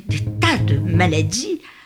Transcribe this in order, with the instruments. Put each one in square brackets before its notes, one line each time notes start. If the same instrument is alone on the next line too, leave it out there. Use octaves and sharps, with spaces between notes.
[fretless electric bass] G#2
G#2
G#2
G#2
G#2
G#2